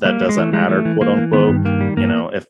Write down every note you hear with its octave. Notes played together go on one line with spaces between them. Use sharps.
G3 A#3
G3
G#3
E3 A3
G3 G#3
E3 A3
E3
E3 A#3
E3
D#3 B3
G2
D#3 A#3
G3
G2 A#3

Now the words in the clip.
that doesn't matter quote unquote you know if